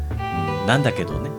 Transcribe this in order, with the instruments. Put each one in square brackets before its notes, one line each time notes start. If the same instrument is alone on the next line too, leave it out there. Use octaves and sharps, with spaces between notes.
[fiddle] G4
B4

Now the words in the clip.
うん、なんだけどね。